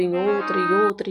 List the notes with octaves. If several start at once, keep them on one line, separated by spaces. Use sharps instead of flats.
C4
C#4
F4
D#4